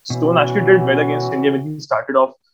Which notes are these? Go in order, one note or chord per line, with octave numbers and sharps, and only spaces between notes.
B2 E3 C#4 F#4